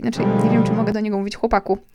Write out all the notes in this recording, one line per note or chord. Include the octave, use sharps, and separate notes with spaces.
B2 D3 F3 G3 G#3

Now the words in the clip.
Znaczy, nie wiem, czy mogę do niego mówić chłopaku,